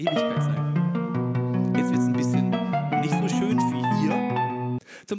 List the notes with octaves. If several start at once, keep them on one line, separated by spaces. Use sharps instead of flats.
E5
A#3 D#5
D3
D3
F3
A#3
B2
B2
F#3
B3
B2
B2
F#3
A#3 E5
D3 F5
D3 F#5
F3 G#5
B3
B2
A#5
B2
A5
G#3
B3 G#5
B2
A5
B2